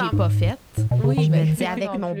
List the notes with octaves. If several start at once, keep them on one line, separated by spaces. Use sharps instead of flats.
G#2
A2
B2
C#3
D#3